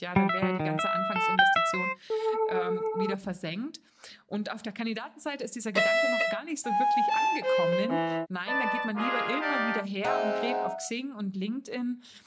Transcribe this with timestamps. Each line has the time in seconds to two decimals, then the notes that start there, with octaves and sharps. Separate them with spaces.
0.16 G3
0.29 E5
0.42 F#3
0.60 D#3
0.79 E5
1.16 A4
1.39 G5
1.56 E5
1.74 C5
2.10 A4
5.74 E5
6.66 G#5
7.11 A5
7.45 C5
7.90 E3
8.47 B4 D5 D#5 A5
8.96 G#3 A#3 D4 F4 G4 G#4
9.41 D4 D#4 G4 D5 F5 A5
10.05 G#3 C4 D#4 E5 F#5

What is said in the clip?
Ja, dann wäre ja die ganze Anfangsinvestition ähm, wieder versenkt. Und auf der Kandidatenseite ist dieser Gedanke noch gar nicht so wirklich angekommen. Nein, da geht man lieber immer wieder her und gräbt auf Xing und LinkedIn,